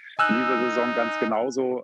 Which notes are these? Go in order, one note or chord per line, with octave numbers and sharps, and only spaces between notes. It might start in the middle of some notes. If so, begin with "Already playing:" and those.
D#4 G#5 E6 F#6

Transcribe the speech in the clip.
In dieser Saison ganz genauso.